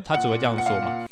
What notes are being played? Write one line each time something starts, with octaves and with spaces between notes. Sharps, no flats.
A#2 F#5
A#2
A#2
F#5
A#2 F5
A#2